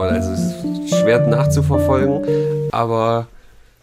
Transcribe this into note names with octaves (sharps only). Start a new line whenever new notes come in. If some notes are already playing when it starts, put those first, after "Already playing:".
Already playing: F2 E5
A#3
F3
D4
F3 D5
D3
F2
D4 D5
G3 C#5
D3 A#4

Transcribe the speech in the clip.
Also es ist schwer nachzuverfolgen, aber